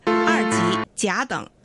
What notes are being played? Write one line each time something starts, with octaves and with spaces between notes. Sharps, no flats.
A3 F4 A4
A3
A2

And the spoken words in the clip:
二级甲等、